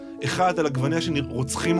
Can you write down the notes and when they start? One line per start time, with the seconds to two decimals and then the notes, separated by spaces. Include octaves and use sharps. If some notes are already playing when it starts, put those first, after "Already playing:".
Already playing: C#4 E4
0.19 A4
0.47 B3
0.77 B2 E4
1.05 E2
1.35 A3
1.63 E4 A4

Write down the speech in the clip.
אחד על עגבניה שרוצחים